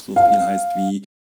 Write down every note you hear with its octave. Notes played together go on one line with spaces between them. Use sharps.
F5